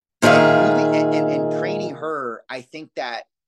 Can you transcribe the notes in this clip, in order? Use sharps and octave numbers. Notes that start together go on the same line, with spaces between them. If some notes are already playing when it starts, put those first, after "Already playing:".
A#2 D#3 G#4 E5 F5